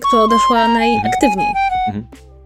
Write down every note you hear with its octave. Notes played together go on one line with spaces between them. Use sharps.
C#6
C6
A#5
G#5
F#5
G#5
G#5
G5
F#5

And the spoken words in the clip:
która odeszła najaktywniej. Mhm.